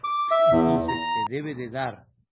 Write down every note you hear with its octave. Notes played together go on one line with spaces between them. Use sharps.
D6
E5
E2
A#5